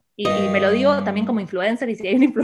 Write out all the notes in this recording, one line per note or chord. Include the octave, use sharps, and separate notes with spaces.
G2 D#3 D#5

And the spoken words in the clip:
Y, me lo digo también como influencer, y si hay un